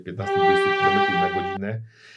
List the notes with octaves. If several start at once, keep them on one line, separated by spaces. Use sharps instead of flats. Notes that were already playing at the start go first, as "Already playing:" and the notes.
G4